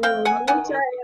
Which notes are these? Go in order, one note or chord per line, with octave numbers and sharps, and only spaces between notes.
C4 F5 G5
F#5 G#5
D#3 F#5 G#5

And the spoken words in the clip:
muchas